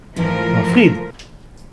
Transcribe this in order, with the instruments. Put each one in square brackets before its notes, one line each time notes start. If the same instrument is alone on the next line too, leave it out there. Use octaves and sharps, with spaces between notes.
[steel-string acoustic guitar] G#2 E3 [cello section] F3 A3 A#4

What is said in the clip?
זה מפחיד.